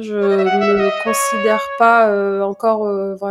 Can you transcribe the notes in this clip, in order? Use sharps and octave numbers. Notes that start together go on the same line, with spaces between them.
C#5
D#5
E5
F#5
E5
E5
D#5
C#5